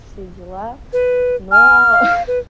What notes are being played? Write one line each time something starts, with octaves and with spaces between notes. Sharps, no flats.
B4
G#5 F6
F5
B4